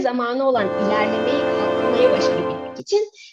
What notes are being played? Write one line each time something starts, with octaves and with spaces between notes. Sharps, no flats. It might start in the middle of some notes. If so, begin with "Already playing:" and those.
F2 A2 D4 C5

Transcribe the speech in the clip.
zamanı olan ilerlemeyi, kalkınmayı başarabilmek için